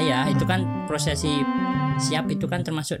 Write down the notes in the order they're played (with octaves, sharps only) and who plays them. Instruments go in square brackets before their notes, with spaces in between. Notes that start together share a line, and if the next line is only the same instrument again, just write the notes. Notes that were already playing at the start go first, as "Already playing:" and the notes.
Already playing: [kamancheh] C4
[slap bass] D4
G3
A2
[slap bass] C4 [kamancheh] D4
[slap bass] F#3
D3
E2
[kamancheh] C4 [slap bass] D4
[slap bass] B3
F#3
D3
C3
B3
G3
C3
B2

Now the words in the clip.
iya itu kan prosesi siap itu kan termasuk